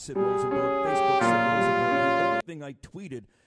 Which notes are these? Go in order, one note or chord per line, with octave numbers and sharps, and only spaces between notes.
G3 G#4
C#4 G#4
G4 G#4
A#2 F4
G3
C#4